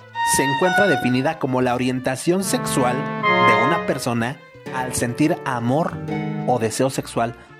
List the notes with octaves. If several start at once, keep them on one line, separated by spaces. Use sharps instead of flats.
A#5
F#5
C3 D#3 A3
A#2 F#3 F4 G#4 D#5 C6
D3 F#3
G1 F2 D#3 G3
D3 D#3 G#3 F#5